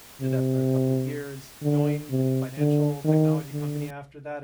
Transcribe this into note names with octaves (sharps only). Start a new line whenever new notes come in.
C3
D3
C3
D3
D#3
D3